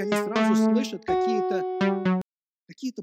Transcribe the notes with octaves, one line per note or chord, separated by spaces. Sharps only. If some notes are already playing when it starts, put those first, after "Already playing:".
Already playing: G#4
G#3
A3
F#4
G3
F#3